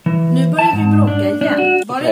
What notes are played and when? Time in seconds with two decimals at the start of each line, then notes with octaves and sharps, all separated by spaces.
0.06 E3
0.59 A5
0.73 G#2
1.07 D4
1.41 D4
1.58 F#4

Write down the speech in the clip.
Nu börjar vi bråka igen. Var det Okej.